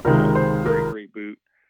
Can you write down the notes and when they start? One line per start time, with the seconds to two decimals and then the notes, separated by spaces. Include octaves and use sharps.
0.05 C#2 C3 D#3 G#3 A#4
0.35 C5
0.66 A#4